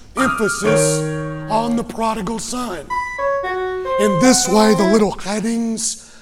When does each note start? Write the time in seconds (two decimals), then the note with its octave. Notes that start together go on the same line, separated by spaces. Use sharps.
0.17 D6 D#6 F6
0.64 D#3 C#5 D7
2.90 B5
3.19 C#5
3.44 F#4
3.85 C5
4.24 F#5
4.45 C4
4.78 E4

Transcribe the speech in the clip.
emphasis on the prodigal son. In this way, the little headings